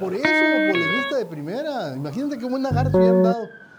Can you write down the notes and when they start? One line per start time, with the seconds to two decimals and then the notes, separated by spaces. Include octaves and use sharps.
0.25 D#4
0.75 C#5
2.71 G1
2.94 F#3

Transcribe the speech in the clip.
por eso, polemista de primera. Imagínate qué buen agarre se hubieran dado.